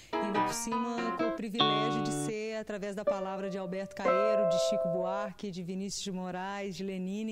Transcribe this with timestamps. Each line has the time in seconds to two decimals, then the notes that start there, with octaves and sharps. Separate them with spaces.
0.13 A#3 E4 G#4
0.34 B2 G3 B3 D#4 G4 G#5
0.50 A#3
0.72 B3
0.98 F#3 C4 F4
1.19 E4 C5
1.60 D3 F#4
3.07 D5
4.05 C5 E5